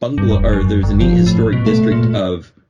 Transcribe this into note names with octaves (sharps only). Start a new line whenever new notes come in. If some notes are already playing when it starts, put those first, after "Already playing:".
G2
E1
F#2
G1
F3
A2
B2
A3
A#2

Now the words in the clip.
bungalow, or there's a neat historic district of